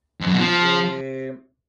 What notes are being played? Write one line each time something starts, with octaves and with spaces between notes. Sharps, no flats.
F2
F#2
B2
F3